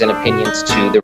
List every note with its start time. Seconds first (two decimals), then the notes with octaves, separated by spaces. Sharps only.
0.02 D4 C5 D#6 E6
0.26 G#2 C3 F#4
0.45 D#4 D5 D#6
0.69 A1 A3 B3 A4 A#6 E7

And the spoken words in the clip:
and opinions to the